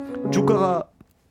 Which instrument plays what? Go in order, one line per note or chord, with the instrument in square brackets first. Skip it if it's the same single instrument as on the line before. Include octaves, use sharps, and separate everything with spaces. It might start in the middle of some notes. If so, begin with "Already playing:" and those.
Already playing: [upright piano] C#4
B3
[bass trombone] C#3 [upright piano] G#3
[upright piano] F#3
F#3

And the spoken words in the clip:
주가가